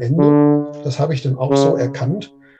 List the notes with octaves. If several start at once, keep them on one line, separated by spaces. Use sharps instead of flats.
D3
C#3